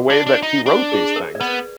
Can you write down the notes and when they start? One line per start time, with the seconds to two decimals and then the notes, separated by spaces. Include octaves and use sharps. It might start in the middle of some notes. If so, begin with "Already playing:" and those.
Already playing: F#4
0.10 D4
0.27 D4
0.43 D#4
0.66 D4
0.92 G#4
1.16 A#4
1.35 D5
1.40 B3 B4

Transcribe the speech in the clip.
way that he wrote these things.